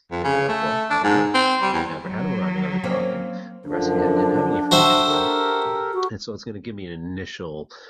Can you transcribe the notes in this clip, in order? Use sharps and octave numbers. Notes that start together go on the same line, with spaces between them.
F2
C#3
A3
D4
G#2
C4
G3
E2
F#3
A#3 C4 C#4
F#2 D3 F3 D4
F#4 A4 C5 E5 G5
G4 A4 A#4
F#4